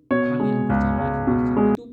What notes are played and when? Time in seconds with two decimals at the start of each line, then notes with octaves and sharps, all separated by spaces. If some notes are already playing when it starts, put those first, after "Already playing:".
0.11 B2 C#5
0.40 G#3
0.70 C#2
0.98 C#2
1.27 B2
1.57 G#3